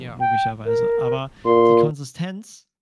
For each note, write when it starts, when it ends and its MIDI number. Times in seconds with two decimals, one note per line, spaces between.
0.20 0.48 79
0.66 1.14 70
1.45 1.83 46
1.45 1.80 84